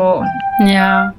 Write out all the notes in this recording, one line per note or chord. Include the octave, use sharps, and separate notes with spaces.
G5
G5
F5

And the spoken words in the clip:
Und ja.